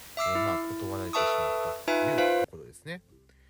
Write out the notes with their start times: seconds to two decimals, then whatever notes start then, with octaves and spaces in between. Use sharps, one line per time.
0.17 E5 D6 E6 C7
0.35 E4
1.13 A4 B4 E5 A5 C#6 D#6
1.88 D#4 F4 B4 E5 G#5
2.18 F4 B4 C5 F5